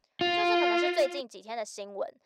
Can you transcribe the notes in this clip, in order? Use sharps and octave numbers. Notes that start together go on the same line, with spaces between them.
F4